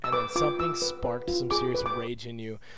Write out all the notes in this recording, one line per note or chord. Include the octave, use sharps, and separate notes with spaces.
E6
B4 D6
F4 D6
F4 E6
B4
B4
F4
G#4 D6
B4
D6